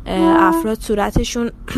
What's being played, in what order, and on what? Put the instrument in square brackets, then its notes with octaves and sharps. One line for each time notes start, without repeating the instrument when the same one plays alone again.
[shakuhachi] E4